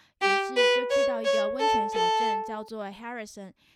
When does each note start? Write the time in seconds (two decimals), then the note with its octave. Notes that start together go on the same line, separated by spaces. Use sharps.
0.22 G4
0.56 B4
0.90 C#5
1.25 C#5
1.59 A4
1.93 A4